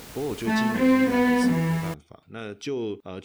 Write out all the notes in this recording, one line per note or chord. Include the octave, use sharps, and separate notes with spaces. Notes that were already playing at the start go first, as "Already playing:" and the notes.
A3
C4
B3
E3